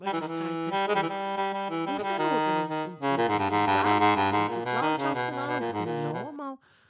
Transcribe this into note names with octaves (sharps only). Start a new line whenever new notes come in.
G3
E3
D#3
E3
G3
G#3
G3
E3
G3
G3
G3
E3
G3
G#3
G3
D#3
D#3
C#3
A#2
G#2
G2
G#2
G2
G#2
G#2
G2
G#2
A#2
B2
D#3
C#3
B2
B2
B2
A#2
G#2
A#2
B2